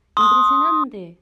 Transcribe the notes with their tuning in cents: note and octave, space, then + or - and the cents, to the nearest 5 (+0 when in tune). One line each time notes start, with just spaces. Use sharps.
C6 +15 D#6 +10